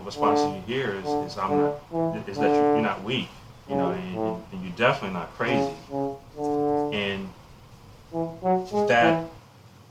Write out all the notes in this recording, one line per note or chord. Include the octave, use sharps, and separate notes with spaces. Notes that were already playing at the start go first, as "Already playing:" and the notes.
D3
D3
D3
E3
D3
C#3
A2
C#3
C#3
D3
E3
F#3
G#3
E3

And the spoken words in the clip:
of responses you hear is, is I'm not, is that you, you're not weak, you know, and, and, and you're definitely not crazy. And that